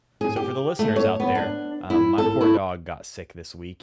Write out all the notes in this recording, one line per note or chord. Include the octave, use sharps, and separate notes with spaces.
G#4
G4
A3
C#5
B3
D4
E4
A4
E4